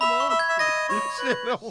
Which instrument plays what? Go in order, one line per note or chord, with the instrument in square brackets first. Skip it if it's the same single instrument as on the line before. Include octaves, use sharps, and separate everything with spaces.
[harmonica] E5 [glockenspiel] B5
[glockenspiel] C#6
[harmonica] E5
[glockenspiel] G#6
[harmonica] E5
[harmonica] D#5 [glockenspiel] A#6
[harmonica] C#5
B4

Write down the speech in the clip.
monstro. Cheirão.